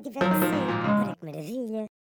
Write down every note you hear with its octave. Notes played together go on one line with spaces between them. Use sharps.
F3 F#3
D#3
F3
G#2
A#2
C#3 G#3